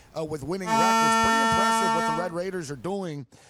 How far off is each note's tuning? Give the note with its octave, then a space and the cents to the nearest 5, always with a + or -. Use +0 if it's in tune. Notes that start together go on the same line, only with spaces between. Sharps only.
A3 +45